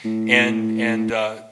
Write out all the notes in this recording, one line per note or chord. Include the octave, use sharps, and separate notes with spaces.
A2